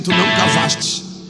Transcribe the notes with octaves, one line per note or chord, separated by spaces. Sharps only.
A3 E4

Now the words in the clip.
tu não cavastes,